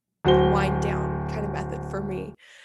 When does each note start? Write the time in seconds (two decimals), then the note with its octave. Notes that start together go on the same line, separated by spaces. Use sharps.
0.25 D1 F#4 C5 G7